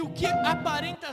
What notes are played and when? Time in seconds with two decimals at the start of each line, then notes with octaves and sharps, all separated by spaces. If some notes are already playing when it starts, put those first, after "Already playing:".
0.03 F1
0.18 F1
0.24 F5 F6
0.32 E2
0.47 F1
0.60 F1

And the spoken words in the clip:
o que aparenta